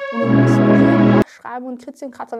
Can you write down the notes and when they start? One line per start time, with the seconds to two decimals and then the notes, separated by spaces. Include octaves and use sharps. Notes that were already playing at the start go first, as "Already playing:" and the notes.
Already playing: C#5
0.19 B2 G#3 C#4 E4